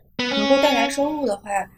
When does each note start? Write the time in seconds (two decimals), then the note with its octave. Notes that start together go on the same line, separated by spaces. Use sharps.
0.19 B3
0.31 C#4